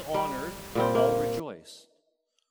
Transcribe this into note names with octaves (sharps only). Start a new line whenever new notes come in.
G3
A#2 G3 C4
A#3